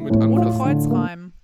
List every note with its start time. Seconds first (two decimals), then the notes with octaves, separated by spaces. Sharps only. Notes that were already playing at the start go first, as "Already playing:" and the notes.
Already playing: E3 A3 E4
0.10 A2
0.36 F4
0.64 D3
0.90 A#3